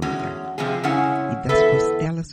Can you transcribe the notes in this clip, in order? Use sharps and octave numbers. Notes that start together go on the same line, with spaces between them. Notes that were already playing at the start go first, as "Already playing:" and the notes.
E2 D3 G#3 C#4 F#4
C3 F3 G#3 G#4
C#3 G#3 C#4 E4 F#5 G#5
E2 A4 B4 E5